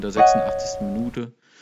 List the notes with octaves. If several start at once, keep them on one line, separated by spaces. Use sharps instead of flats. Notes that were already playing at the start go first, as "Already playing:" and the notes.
C#5 D#5 F#5